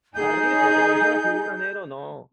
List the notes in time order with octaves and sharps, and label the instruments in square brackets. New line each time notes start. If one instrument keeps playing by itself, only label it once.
[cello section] D#4 G#4 [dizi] G6